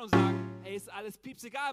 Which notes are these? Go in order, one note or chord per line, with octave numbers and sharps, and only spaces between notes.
A2 F#3 C#4 F4 G4